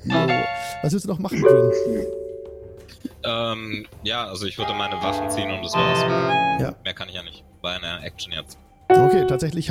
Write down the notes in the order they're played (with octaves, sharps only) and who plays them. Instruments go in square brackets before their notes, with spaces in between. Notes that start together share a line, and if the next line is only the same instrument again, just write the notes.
[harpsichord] E3 C#4 A5
C#5 F5 A5
[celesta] F#4 G4 A4 C#5
[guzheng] G4 D#5 F5 [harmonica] G#4
[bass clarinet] G2 [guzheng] A3 F#4 G4
[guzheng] F2 A2 E3 [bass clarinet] C3 [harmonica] D#5 A5 C6
[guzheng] C#3 D#5 [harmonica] F3
[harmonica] G#5
[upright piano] F#4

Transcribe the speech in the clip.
Jo. Was willst du noch machen, Grin? Ähm, ja, also ich würde meine Waffen ziehen und das war's. Ja. Mehr kann ich ja nicht. Bei einer Action jetzt. Okay, tatsächlich